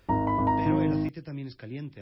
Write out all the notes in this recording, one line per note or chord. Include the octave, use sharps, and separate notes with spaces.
G#1 A#5
B5
G#1
A#5
D#3